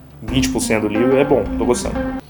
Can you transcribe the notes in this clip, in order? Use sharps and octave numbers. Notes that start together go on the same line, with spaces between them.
C4
A#3
C4
C#4
A#3
C4
A#3
G3
A#3
C4